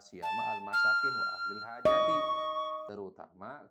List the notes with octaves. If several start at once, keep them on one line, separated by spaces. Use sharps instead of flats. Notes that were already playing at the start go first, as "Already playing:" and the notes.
A5
F6
D#5 C#6